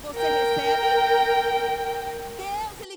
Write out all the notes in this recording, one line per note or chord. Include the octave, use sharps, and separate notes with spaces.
A#4 G5